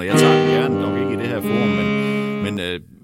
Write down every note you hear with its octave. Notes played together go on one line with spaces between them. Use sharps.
D#3 B3 G4
G2
C#3 G#3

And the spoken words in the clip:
og jeg tager den gerne, nok ikke i det her forum, men, men øh,